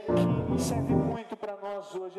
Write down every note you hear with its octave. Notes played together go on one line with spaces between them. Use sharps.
A#2 F3 A#3 D4
F1
E2 C3 E3
F#1
E2 C3 D#3 G3